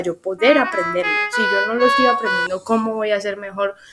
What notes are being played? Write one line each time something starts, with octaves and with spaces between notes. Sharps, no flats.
D#4
F#4
E4
G#4
B4
C#5
B4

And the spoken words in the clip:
yo poder aprenderlo. Si yo no lo estoy aprendiendo, ¿cómo voy a ser mejor